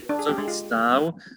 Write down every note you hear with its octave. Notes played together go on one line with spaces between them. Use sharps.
D4
G#4
G4
G#3
F4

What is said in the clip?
núdzový stav,